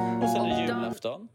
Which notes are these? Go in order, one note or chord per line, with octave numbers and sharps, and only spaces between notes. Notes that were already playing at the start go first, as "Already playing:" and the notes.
Already playing: A#2 F#3 A#3 F#5 A#5
F5 G#5
D#5 F#5